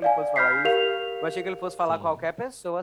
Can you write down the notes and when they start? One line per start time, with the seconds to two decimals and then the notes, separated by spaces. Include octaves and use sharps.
0.02 D5 F5 G#5
0.36 B5 F6 G6 B6 C7
0.65 G4 A#4 F5 F7